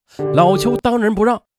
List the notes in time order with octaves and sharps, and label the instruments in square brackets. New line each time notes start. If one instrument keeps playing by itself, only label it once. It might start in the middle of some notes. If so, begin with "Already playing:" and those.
[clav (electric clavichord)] D3 [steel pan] G4
[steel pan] G4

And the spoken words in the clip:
老邱当仁不让